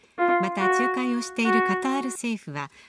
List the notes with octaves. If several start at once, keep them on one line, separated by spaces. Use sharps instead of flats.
F4
F#4
F#4